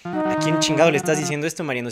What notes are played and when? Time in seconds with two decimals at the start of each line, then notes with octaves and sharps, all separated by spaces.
0.05 F3
0.13 F#3 D#4
0.25 F#3
0.37 D#3
0.50 D#3
0.68 D#3
0.85 F3
0.95 F#3
1.03 F3
1.13 F#3
1.22 F3